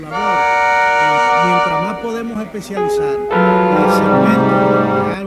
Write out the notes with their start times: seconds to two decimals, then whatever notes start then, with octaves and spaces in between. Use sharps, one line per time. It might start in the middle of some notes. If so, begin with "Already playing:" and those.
0.12 A#4 D5 F#5
2.77 G#4
3.31 F#3 F4 A4 B4 F6
3.69 G#2 G3
4.13 C3 A3